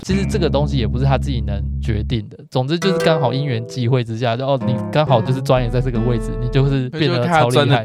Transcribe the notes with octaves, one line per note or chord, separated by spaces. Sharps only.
C#2 C3
E3
G4
G#2 F3
C3 F3 F#3
C#3
D#1 B3
E1 A3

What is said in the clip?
其实这个东西也不是他自己能决定的。总之就是。刚好因缘际会之下，就哦，你刚好就是专业在这个位置，你就是变得超厉害。